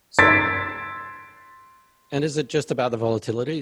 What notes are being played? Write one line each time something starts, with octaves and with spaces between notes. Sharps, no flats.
C6 E6 G#6 A6 B6 D7